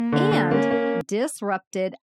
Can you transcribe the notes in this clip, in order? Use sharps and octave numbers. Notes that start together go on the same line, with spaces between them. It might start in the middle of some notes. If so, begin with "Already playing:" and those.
Already playing: A#3
D3
D3
A#3 C#4
A#3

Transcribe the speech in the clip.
and disrupted